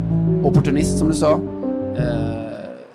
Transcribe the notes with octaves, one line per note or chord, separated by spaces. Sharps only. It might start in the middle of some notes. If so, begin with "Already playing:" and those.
Already playing: A1
E3
F#3
F#1
F#3
F#1
D4
G2
G3
D4
C4
G2
G1
G2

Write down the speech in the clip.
opportunist som du sa. Eh,